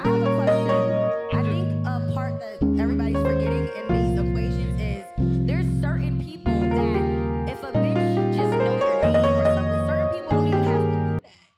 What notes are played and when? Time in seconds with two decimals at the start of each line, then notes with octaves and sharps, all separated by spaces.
0.04 A#2 G3 A#3 C#4 A#4
0.26 C#5
0.47 D#5
0.69 C#5
1.32 G#2 D#3 A#3
2.61 D#2 D#3 G#3 C#4
3.14 C#5
3.25 C5
3.46 A#4
3.89 C2 A#2 F3 F4
5.18 C2 C3 F3
6.46 D#2 C#3 G3 A#3 F4
6.61 F4
6.71 A#4
6.78 G#4
6.94 G4
7.74 A#2 G3 C#4 D#4
7.96 F4
8.17 G4
8.38 G#4
8.52 A#4
8.60 C5
8.81 C#5
9.02 F2 D#3 A#3 D#5
9.14 D#5
9.24 C#5
9.45 D#5
10.31 G2 D#3 A#3 G#4
10.52 G4
10.66 A#4
10.74 G#4